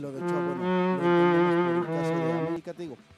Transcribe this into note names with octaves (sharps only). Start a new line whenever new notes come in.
F3
F#3
F3
E3